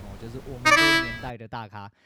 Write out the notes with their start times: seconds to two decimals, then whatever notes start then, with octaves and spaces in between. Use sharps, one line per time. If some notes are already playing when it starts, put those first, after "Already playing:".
0.66 D#4
0.71 D5
0.77 E4